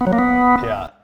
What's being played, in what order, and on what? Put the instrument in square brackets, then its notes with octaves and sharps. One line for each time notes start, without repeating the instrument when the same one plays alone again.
[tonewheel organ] B3
F#3
A#3
B3